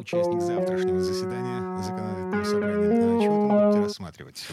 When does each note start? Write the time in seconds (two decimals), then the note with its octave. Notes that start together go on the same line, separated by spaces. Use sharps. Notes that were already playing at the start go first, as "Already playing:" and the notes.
0.13 F3
0.57 F#3
2.33 G#3
2.61 G#3
2.91 A#3
3.20 G#3
3.50 G#3